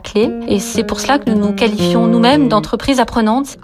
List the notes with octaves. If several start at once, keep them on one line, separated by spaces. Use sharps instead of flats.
A#3
G#3
G3
G#3
G3
F3
D#3